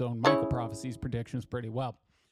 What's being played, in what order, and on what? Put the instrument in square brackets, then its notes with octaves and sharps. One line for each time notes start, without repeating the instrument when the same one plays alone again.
[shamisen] C#3 E4 C#5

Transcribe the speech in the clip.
own Michael prophecies predictions pretty well.